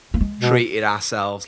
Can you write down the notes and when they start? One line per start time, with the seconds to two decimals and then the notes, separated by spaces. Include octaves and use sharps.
0.14 A#3
0.21 G#3
0.40 B2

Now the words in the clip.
Treated ourselves.